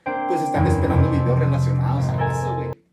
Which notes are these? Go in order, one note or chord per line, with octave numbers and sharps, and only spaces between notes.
A#3 C4 D4 C5 G5
F#1 E2 C#4
F2 C3
G#1
A4 A#4 G#5